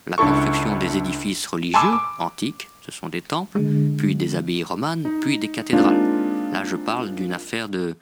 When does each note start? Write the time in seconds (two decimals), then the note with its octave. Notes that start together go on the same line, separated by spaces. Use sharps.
0.18 C#2 D4 E4 A4 C#6
1.74 G#5 A5 B5 C6 D6 E6
1.93 D6
3.55 D3 G#3
5.05 D#4
5.73 G#3 A#3 C4 D4 D#4 F4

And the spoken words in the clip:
la construction des édifices religieux antiques, ce sont des temples, puis des abbayes romanes, puis des cathédrales. Là, je parle d'une affaire